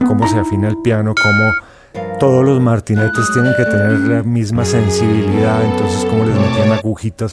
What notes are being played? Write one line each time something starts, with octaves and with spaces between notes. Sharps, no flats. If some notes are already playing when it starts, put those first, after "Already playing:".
B3
D#4 E4 A#5
F6 C#7
G2 F3 A#4 F5
F3 A3 E4 F#6
F#3 G#3 D#4 D#6
D5
A3 C4
C#4
F#2 G#4
B3 A4
B2 A3 C4 C#5 A5 D6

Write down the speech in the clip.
cómo se afina el piano, cómo todos los martinetes tienen que tener la misma sensibilidad, entonces cómo les metían agujitas